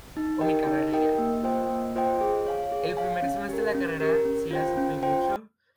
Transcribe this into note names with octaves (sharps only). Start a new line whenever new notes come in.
D#4
G4 A#4 D#5 G5
D#4
G4 A#4 D#5 G5
A#3
F4 C5 D#5 G5
A#3
F4 C5 D#5 G5
G#4
C#5 F5 G#5
G#4
C#5 F5 G#5
C#4
G4 A#4
C#4
G4 A#4
C#4
F4 C5 G5
C#4
F4 C5 G5